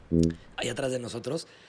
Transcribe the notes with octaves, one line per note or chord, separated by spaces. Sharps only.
E2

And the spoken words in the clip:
ahí atrás de nosotros.